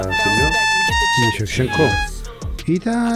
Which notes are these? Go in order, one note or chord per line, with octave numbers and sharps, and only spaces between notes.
A5
A5
A#5
G#5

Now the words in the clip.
στυλιό. Η Σιωξένκο. Ήταν,